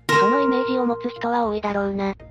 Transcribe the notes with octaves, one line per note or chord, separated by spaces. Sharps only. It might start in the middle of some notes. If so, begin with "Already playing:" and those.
A#4 C6 A#6 E7